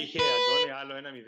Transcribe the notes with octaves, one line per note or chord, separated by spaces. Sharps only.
B4